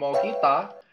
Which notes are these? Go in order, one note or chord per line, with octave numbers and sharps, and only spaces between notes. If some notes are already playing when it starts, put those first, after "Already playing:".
B4 C#5 E5 F5 G5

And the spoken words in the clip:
mau kita,